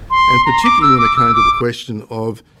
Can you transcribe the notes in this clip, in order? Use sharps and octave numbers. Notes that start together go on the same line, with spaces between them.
C6
A#5
D6
E6
D6
E6
D6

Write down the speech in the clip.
And particularly when it came to the question of